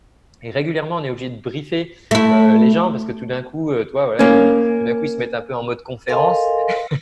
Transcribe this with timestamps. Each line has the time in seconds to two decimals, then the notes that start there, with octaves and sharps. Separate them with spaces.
2.11 A3 E4
4.19 A#3 C#4
6.08 A4 A#4 D#5 F5 G#5 C6